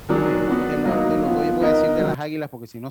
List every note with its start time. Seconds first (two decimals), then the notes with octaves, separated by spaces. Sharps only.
0.09 D#3 F#3 D4 G#4
0.47 B3 D4 F#4
0.85 F#3 A#3 D#4
1.22 F3 B3 F4
1.60 B3 D#4 A#4 D#5
1.99 D#3 F#3